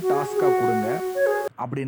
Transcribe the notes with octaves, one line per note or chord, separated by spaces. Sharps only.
F#4
G#4
G#4
F#4
C#5
G#4